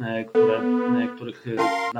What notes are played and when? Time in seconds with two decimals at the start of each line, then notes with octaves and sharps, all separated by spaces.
0.35 B3 A4
1.57 C#4 F#4 A#4 F5 A5 C6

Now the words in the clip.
które, których